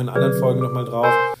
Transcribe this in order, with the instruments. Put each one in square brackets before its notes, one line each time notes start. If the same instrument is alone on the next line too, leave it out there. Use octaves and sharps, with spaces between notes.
[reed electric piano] D3 F#3 C4 [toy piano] G#4 B4 D5
[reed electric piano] D6
[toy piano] A#4 G#5 [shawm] C5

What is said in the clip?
in anderen Folgen nochmal drauf.